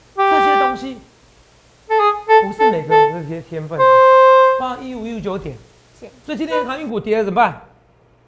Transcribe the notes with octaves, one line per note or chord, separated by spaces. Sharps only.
G4
A4
G#4
A4
A4
A4
C5
B4